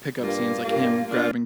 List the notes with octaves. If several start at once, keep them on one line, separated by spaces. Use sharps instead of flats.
G2 G3 A#3 F4
G2 G3 A#3 F4
A#2 A#3 D4 F4